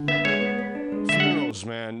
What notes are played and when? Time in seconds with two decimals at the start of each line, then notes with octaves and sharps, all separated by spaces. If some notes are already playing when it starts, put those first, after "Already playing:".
Already playing: D3
0.08 B3 E5
0.25 G#3 C#5
0.42 B3
0.59 B3
0.75 D4
0.92 G#3
1.09 D3 E5
1.20 F#5
1.25 D4